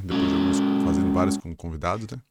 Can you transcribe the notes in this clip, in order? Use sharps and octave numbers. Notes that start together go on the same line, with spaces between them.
G#3 C#4 F#4